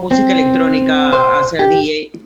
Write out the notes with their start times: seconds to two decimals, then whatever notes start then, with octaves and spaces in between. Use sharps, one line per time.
0.11 C4
1.13 C5
1.59 G4